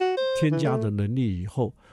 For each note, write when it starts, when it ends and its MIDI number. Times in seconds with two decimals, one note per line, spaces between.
0.01 0.14 66
0.17 0.43 72
0.52 0.61 52
0.64 0.86 57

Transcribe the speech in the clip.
添加的能力以后，